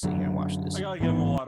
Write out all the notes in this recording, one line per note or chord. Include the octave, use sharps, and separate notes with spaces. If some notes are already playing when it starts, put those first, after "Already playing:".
F#2 D3 F#3
A1 G#2 E3 B3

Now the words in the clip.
sit here and watch this? I gotta give him a lot